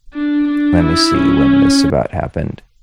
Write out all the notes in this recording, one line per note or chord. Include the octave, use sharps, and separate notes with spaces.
D4
D4
E4
C#4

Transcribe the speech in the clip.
let me see when this about happened